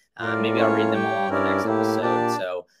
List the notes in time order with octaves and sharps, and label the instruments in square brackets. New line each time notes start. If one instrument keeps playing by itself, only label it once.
[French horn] A2 [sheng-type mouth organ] F4 A#4 D5
[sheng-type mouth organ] A#3 C#4 F4 C#5
G4 C#5 G5
[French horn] G2 [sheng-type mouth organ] C#4 E4 A#4 D5
[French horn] A2 [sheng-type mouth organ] A#3 E4 G4
[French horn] A#2 [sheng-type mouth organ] D4 G4 D5 A5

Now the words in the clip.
Uh, maybe I'll read them all in the next episode. So